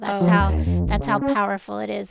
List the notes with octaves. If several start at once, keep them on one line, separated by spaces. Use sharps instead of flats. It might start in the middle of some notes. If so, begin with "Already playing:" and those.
F3
D#2
F2
A1
C#3
C#4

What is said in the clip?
That's oh, how that's how powerful it is.